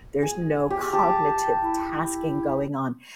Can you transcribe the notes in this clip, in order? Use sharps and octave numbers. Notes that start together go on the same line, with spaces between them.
G#4
G4
G4 A5
E4